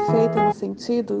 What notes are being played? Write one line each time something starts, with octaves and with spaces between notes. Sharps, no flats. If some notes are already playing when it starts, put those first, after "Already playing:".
Already playing: G#4
E3
G#4